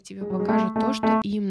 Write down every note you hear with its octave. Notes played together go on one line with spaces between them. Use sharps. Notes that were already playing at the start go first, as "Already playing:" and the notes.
G#3
F#3
G#3
A3
A3
A3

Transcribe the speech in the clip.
тебе покажут то, что им